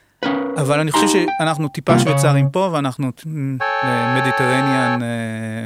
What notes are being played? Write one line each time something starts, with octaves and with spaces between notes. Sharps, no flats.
C#4 A#4 B4
D#4 G4 A5 A#5 C6
G5
C3 G3 A#3 B3 F4
C#3 C#5
A4 C#5 G5 G#5